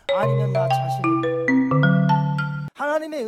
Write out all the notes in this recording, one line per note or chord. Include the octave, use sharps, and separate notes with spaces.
C#5
C3
E5
G5
E4
B4
C4
D3
F#3
A5
F6